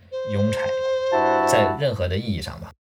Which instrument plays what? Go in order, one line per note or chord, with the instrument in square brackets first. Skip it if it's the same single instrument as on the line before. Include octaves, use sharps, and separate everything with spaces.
[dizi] C5
[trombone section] G2 E4 F#4 [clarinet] A5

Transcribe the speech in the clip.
庸才，在任何的意义上吧。